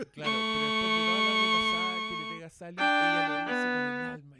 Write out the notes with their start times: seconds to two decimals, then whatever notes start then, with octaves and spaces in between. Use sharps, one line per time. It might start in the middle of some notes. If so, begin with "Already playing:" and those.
0.24 A3 C#6
2.78 D4 G5
3.46 B3